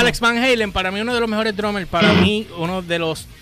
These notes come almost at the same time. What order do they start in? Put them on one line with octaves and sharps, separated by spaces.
G#3 F3 F#2